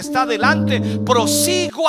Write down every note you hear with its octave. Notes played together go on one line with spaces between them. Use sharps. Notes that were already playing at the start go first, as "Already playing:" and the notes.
D4
G#2
A3
D4